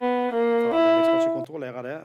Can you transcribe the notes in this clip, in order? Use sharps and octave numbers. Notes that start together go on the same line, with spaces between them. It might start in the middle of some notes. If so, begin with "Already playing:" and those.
Already playing: B3
A#3
E4